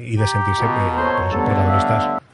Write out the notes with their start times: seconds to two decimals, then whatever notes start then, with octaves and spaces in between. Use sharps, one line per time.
0.18 G4 A#5
0.60 B2 F4
0.97 A#3 A4 C5 C#5
1.32 D3 G3 A3 B3 A4
1.68 E5 F5